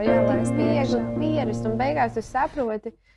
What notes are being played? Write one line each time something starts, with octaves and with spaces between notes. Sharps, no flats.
A#2 C5 D5
A#2
A#2
A#2
A#2
A#2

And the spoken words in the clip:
Jo nelaist tik viegli pierast, un beigās tu saproti.